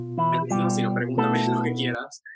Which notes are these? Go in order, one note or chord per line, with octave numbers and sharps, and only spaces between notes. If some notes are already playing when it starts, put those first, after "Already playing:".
Already playing: B2 B3 F4
E3 E4
B2 G3 B3 F4 G4
B2 A3 B3 E4 A4